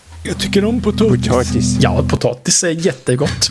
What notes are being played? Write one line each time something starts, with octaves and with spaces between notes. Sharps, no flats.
E2
B2 G3 B3
E2
B2 G3 B3
E2
B2 G3 B3
E2